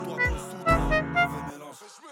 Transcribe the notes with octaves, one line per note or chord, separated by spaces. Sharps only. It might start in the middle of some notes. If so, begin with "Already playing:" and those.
Already playing: C#3 F#3 A3 C#4 F4
B4
D#2 C#3 E3 E5
D#5
F5